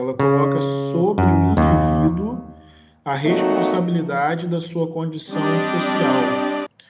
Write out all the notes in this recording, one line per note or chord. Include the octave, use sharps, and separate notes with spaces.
C#3
F#2
D#2
F#3 A3 A#3 C4 D#4 F#4
G3 C4 D4 G4 D5 D#5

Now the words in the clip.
Ela coloca sobre o indivíduo a responsabilidade da sua condição social.